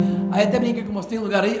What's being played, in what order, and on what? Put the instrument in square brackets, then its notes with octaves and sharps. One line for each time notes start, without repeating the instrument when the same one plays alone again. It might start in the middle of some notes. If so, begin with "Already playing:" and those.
Already playing: [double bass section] F3 G3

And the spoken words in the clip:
Aí até brinquei com o moço, tem lugar aí?